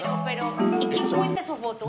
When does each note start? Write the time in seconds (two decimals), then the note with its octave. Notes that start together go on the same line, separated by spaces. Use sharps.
0.04 E3 G#3 E5 G#5 C#6
0.41 D#4 B5 D6
0.57 F#3 G#3 A#3 B3 F4 G4
0.72 A4 F#5
0.97 C4 F4 A#5 D6
1.13 E3 C4 D4 F#4